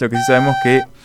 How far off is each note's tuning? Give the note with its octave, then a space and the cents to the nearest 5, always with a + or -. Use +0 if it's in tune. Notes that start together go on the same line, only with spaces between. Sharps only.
G5 -15